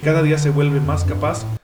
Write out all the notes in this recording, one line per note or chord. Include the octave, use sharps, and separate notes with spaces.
D3
F2
G2
A2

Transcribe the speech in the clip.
cada día se vuelve más capaz